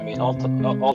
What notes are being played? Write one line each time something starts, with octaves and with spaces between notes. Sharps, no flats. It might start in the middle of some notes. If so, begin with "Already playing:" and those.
Already playing: E3 C5 E5
C3
C3
G#3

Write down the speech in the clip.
mean, all t- all all